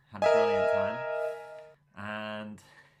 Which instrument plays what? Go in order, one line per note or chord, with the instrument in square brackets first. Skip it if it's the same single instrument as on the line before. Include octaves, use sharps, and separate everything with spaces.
[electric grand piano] A#4 E5 G#5 [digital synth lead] D#5